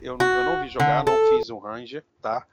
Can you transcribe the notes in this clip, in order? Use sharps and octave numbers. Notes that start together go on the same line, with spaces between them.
F#4
D3
A4